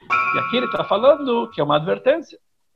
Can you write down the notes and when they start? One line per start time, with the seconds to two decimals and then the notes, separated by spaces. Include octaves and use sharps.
0.10 C#6 E6 F6 D7 D#7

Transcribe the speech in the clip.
E aqui ele está falando que é uma advertência.